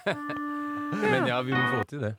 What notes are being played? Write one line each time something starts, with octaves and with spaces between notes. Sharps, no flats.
D4
B3 F#4 D#5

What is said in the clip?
Men ja, vi må få til det.